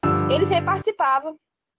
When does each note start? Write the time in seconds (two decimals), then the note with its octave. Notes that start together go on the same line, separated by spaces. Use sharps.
0.03 G2 D3 F3 E6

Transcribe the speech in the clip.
ele sempre participava.